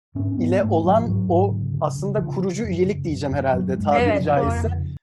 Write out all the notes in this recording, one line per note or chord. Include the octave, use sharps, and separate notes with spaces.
G#2 C#4
C#4
G#2 B3
G#2 A3
G#2 F#3
F3
G#2 F#3
G#2
C#3
C#3
C#3
C#3 F3
C#3
F#2
C#3
F#2
F#2
F#2 F#3
F#2 G#3
F#2 F3
C#3 F3
F2
C#3